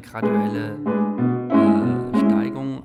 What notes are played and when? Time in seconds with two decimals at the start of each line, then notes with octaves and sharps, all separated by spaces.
0.22 G#3 D4 G#4 B4
0.54 D3
0.86 G#3 D4 G#4 B4
1.18 B2
1.50 G#3 C#4 E4
1.82 B2
2.13 G#3 C#4 E4